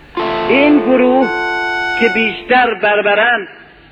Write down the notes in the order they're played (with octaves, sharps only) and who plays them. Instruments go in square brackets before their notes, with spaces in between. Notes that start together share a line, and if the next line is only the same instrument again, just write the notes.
[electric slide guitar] F4 A4 E5
[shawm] F#5